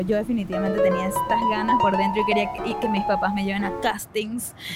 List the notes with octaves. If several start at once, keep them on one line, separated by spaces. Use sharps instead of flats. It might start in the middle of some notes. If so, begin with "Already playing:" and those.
Already playing: E4
E4 A4 D#5
D5
C#5
C5
B5
A#5
B5
D#4 F#4
B5
A#5
A5
B5
F5
F#5
D#4 F#4 A4 G5
G#5
A5
G#5
C#4 F4 A4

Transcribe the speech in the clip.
Yo definitivamente tenía estas ganas por dentro y quería que, que mis papás me lleven a castings